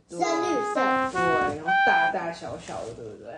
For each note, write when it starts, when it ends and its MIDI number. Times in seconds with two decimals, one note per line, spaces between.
0.23 0.72 68
0.76 1.07 60
1.15 1.47 66
1.67 2.09 79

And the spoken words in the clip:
深绿色，对，然后大大小小的，对不对？